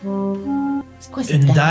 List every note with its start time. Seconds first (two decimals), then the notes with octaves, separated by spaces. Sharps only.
0.01 G3
0.44 C#4